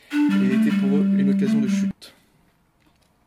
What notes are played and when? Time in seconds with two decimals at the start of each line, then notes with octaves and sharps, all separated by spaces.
0.12 D4
0.30 G3
0.50 A3
0.69 G3
1.46 A3
1.65 G3